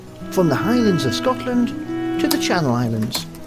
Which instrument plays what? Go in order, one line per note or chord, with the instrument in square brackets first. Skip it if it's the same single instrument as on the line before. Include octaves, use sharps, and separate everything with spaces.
[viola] E4
[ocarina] B3
C#4
D#4
C#4
B3
B3
C#4
D#4
[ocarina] E4 [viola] F#4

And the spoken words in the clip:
From the Highlands of Scotland to the Channel Islands,